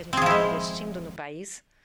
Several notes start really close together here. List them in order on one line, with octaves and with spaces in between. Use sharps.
C4 G#4 F3 E4 G#3